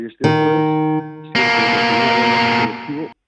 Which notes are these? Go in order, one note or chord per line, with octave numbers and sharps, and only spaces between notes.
D#3
B2 A#3